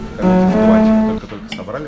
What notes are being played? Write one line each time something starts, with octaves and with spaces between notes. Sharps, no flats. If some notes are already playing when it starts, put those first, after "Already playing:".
F#3
A3